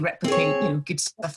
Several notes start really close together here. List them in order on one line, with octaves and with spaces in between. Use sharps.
C4 G#4 C#5